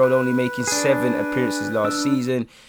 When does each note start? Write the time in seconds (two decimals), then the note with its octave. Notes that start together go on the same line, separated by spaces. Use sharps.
0.03 B4
0.67 D4 G#4
1.84 D4 E6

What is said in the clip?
old only making seven appearances last season.